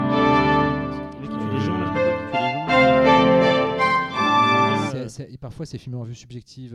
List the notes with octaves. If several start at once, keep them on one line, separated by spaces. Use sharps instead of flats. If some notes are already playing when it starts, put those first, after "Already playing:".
Already playing: D2 C3 G3 D4
A4 D5
A2 A3 D4
C5
F5 A5
D2 C3 F3 C4 C5 F5
A4 D5
A4 D5
G5 C6
A2 G3 D4 A5 D6